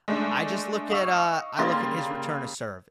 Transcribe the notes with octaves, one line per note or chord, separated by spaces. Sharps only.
G#3 A3 D4
D#5 F5 C#6 E6
C#3 G3 A#3 C6 A6 A#6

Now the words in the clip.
I just look at uh, I look at his return to serve.